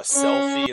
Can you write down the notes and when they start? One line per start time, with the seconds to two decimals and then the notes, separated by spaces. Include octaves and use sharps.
0.12 C#4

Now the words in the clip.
selfie